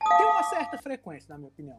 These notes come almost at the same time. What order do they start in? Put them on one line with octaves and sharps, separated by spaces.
A5 D#6 F5 D6